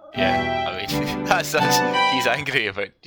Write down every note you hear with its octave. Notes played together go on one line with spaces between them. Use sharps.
E2 B2 G3 E5 G5
D2 D3 G3 B3 D4
C3 F#3 B3 D4 F#5 A5
G5 B5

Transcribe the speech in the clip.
Yeah, I mean, that's, that's he's angry about.